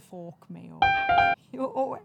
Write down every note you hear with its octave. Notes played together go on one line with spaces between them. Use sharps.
G5
F5
G5